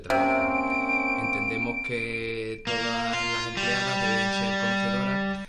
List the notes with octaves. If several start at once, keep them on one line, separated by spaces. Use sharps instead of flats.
C3 A#3 C4 C#4 D7
A#3
F4
G3